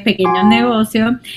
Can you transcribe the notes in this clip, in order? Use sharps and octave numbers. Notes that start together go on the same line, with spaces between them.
F#4 G#5 C6 D6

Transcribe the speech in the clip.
pequeños negocios,